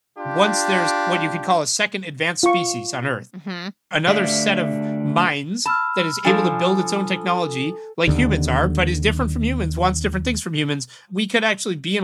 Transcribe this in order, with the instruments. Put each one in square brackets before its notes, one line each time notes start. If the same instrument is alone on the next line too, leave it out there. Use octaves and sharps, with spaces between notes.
[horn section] D4 F4 G4
[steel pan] F4 C#6
[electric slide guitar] D3 A3 G4 D5 E5 F5
[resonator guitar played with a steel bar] A5 [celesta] B5 E6 F6
[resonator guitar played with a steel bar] F3 D4 [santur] A4 G#5
[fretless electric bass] D#2 D3